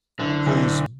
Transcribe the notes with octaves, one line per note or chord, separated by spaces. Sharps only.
F#1 D3
F#1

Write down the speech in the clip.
who's,